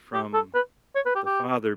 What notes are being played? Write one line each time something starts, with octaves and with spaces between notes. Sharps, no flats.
G4
A4
B4
C#5
B4
G4
G4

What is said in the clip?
from the Father?